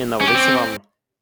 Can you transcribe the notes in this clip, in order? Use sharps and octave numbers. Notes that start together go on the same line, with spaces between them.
C#4
G4
C4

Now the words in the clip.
En dat was echt zo van...